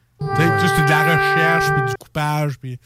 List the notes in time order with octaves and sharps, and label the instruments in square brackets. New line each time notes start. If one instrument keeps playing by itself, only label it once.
[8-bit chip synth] D3 [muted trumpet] G4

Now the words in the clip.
sais, Ouais. tu sais, c'est de la recherche, puis du coupage, puis...